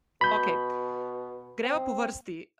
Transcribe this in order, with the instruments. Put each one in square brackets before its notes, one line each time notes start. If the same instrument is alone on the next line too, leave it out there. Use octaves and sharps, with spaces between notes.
[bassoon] B2 [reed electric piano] B5 G6
[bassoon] C4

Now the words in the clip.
ok. Greva po vrsti.